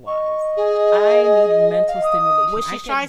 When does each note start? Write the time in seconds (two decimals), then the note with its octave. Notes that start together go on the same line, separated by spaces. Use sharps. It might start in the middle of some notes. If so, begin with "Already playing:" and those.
0.07 D#5 C#6
0.57 G#4
1.88 F5
2.04 D#6